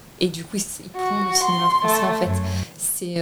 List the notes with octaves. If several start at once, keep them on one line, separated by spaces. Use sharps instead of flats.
F#4
C6
A3
F#2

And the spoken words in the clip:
et du coup, ils, ils plombent le cinéma français. En fait, c'est...